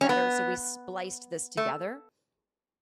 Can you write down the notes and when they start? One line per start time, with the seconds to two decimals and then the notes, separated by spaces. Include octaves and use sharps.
0.01 C#4
0.09 B3
1.57 A3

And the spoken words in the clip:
better. So we spliced this together.